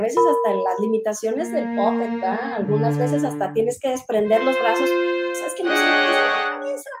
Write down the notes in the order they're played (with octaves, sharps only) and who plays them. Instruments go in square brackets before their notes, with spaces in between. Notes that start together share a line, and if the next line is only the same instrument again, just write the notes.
[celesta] A#4 B5
[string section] A#3
D3
[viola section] F4 C5
D4 G#4 C#5 D#5 F#5 G5